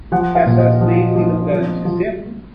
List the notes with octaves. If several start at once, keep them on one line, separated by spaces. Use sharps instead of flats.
F3 F#5
F5
A#2
D#5
F3
F3
F3
F3